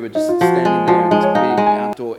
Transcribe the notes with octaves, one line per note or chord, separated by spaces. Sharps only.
D#4
F4
F3 F#4
G#3
F3 F#4
F4
G#3 D#4
C#5
D#4 F5
F#5
G#3
G#5